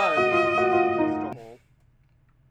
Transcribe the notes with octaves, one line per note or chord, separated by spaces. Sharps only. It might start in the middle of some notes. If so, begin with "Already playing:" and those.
Already playing: D#5
F#4
F4
F4
F#4
F4
D#4